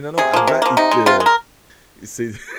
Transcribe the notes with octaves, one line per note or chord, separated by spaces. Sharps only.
C3 G#4
F3 A#3
C3
F3 A#3
C3 D#4
G#3
C3 F4
G#3
A#4